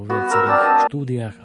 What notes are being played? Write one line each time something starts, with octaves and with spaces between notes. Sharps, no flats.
B3 F#4
A#4 E6
C4 D4 A5
D#5